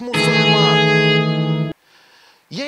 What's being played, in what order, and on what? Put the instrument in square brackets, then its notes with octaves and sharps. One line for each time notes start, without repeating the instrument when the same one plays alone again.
[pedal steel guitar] D#3 E3 A3 [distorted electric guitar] G#4